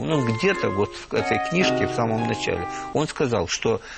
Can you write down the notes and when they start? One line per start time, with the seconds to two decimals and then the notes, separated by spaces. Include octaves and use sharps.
0.11 F4 A4 C6
0.52 F4 G#4 C#5
1.16 C#4 C#5 D#5 F#5
1.61 C3 D#3 F#4 G#4
2.18 C5 G#5
2.52 G4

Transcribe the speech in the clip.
Он где-то вот в этой книжке в самом начале, он сказал, что